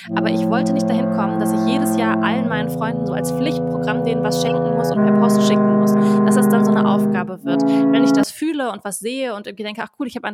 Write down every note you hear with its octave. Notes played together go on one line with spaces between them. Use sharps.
A2 F3 A3
E2 C#3 E3
E2 C3 D#3 G#3
C#3 E3 A3 C#4